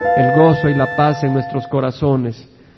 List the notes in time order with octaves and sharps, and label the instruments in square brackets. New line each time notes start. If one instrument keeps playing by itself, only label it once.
[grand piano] B4 F5 [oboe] A5